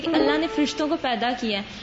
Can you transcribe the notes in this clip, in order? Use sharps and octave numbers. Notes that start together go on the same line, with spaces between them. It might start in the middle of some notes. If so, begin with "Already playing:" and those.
E4
D#4
G#4
A4